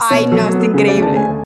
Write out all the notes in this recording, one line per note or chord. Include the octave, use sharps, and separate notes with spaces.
B2 C#5
F#3 A4
B3
A4
C#3
D5
D2
A5
D2 G#5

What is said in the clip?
Ay, no, está increíble.